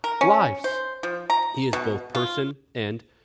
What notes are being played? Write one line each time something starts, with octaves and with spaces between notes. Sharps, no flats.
A#4
C#4
C5
F3
A#5
B2
F4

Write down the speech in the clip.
lives. He is both person and